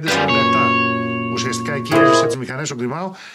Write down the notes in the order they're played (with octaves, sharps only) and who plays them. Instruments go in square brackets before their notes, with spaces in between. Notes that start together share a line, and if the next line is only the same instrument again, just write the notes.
[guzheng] F#2 B4 [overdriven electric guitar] G3 F4
[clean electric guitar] A#2 [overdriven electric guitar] C#5
[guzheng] A#2 D#5 [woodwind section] E4 G#4 [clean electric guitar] G4 C5